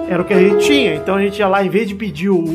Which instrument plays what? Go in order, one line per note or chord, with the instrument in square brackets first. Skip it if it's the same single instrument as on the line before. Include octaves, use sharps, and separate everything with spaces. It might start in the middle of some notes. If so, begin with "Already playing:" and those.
Already playing: [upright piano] E4
G#4
F4
G#4
G#4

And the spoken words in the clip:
Era o que a gente tinha. Então a gente ia lá, em vez de pedir o,